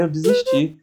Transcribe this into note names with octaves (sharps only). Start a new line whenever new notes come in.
A4
B4
C5